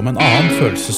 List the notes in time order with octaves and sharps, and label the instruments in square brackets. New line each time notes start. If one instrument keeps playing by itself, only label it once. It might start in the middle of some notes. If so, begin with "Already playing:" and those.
[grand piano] C3 [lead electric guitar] E3
[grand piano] C#3
C#3
E3